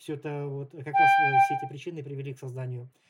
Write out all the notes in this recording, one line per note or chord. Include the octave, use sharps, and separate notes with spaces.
G5